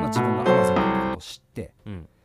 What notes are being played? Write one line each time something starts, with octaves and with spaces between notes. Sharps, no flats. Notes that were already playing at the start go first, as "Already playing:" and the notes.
Already playing: A3
B2
F#3 A4 C5
C2